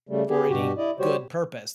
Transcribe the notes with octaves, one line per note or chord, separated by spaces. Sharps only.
C#3 G3 A3
B3 G4 G#4
G2 B2 F#4 G4
E4 D5 D#5
G3 F#4 G4 C5 C#5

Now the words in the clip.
for any good purpose.